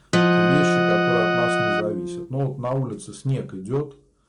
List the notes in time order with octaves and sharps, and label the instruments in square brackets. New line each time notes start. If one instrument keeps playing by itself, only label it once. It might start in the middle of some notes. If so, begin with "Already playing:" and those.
[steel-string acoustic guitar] F3 [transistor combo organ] D#5 F#5